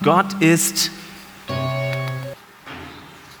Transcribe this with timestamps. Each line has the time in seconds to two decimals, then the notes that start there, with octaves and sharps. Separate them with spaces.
0.02 G3
1.49 C3 C#5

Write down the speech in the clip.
Gott ist